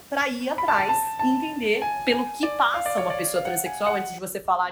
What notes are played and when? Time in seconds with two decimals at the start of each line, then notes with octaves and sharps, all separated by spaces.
0.58 B5
0.68 A5
0.78 A5
0.89 A5
1.19 A5
1.82 G#5
2.12 G#5
2.43 D5
2.74 F5
2.86 D5
2.98 C#5
3.10 D5
3.36 F5
3.45 F#5
3.66 G#5
3.86 F#5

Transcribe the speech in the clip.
para ir atrás e entender pelo que passa uma pessoa transexual antes de você falar